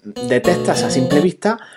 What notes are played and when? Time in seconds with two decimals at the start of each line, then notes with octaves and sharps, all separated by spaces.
0.16 B3
0.44 D2 B2 D3 F5 C#6 D#6
0.74 A#2 E3 B3 F#5 A5
0.89 F3 B3
1.10 D#3 F#3 G#3 F#4 A4 D5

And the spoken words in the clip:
Detectas a simple vista,